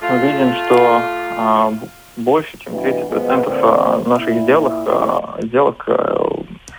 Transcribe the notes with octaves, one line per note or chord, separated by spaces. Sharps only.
A3 F4
G2 B2 E3
B2 F3 G#3 B3
A#2 D3 C4
A#2 E4
F2 C#3 E3 G3 C4 C#4